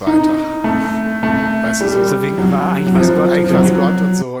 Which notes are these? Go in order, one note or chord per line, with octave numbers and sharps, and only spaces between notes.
D#4
A3
A3
G3
F#3
F#3
F3
F3
F#3